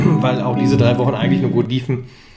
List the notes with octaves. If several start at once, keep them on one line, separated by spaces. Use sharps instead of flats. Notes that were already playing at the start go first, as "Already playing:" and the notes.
Already playing: C#3 G#3 D#4 F#5 B5
B2 G#3 C#4
D#3 F#3 C#4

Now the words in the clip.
Weil auch diese drei Wochen eigentlich nur gut liefen,